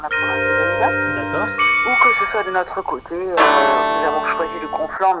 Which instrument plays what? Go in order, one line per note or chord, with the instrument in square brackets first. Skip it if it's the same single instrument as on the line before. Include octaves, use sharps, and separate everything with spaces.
[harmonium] G2 A#4 C5 [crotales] F6 A#6 D#7
[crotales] C#6 C#7 F#7 [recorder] D6
[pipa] D3 F#3 G3 A3